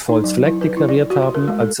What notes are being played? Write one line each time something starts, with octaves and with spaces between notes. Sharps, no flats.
D#4
F#3
E4
B4
E4
D5
F#4
C6
A#4
G#3
A4